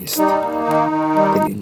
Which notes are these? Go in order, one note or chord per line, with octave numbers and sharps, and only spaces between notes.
G3 D#4
A#3
D#3
D#3
G3